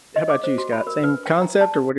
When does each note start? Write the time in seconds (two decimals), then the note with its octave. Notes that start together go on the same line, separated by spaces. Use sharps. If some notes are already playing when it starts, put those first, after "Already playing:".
0.16 D#5
0.30 D6
0.44 C5
0.58 F#4
0.73 B5
0.87 A#4
1.04 B4
1.26 G5
1.42 A#5
1.61 A5